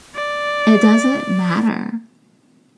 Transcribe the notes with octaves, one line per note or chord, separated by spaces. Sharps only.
D5